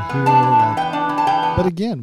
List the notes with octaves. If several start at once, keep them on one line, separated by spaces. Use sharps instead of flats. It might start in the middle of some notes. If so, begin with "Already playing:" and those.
Already playing: E3
B3
D4 A5
E3
E3
B3 G5
D4
E3
A5
E3 G5
B3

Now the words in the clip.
hear like but again